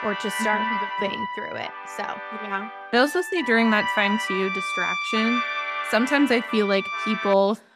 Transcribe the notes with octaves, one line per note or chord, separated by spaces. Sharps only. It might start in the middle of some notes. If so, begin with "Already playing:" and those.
Already playing: A3 D4 G4 B5
G3 B3 D4 G4 A5
G5
G5
A5
A3 D4 G4 B5
D6
A3 D4 G4
B5
D6
A3 E4 G4